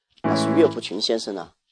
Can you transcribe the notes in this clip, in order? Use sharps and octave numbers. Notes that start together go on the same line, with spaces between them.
A2 E3 G#3 C#4 E4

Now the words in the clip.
但是岳不群先生呢？